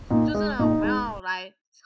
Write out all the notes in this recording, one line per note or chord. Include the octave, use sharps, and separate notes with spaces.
A#2 D#4
G#3
A#2 D#4
G#3